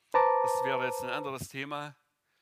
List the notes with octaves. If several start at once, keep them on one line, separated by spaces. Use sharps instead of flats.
B4 C5 A5 A#5 D6